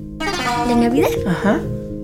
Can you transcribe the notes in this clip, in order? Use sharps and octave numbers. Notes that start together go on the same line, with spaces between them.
D#4
G4
F4
B3
A#3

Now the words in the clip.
La Navidad, Ajá.